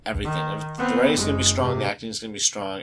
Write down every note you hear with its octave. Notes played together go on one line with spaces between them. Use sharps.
D#3
B3 C4
F#1 G#3
G#2 C3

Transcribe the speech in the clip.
Everything. Every- The writing's going to be strong. The acting's going to be strong.